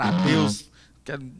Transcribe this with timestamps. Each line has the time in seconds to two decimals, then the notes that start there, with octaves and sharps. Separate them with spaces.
0.04 G#2
0.11 F2
0.19 F#2
0.26 C3
0.34 G#2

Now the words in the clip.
a Deus,